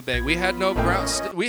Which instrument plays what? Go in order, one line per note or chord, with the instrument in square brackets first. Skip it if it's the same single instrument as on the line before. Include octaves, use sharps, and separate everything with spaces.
[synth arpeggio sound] A#1 G#6 [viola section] B3 F4 B5
[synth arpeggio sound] G#1 A2 [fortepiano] A3 A#3 G5 [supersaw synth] C#4 D#5